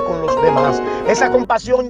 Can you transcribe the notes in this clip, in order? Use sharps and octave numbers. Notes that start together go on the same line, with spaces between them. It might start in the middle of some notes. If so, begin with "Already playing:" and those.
Already playing: A#4 C#5 C#6
C5 C6
A#4 A#5
G#4 G#5
C5 C6
F#4 F#5
G#4 G#5
A#4 A#5
F#4 F#5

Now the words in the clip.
con los demás. Esa compasión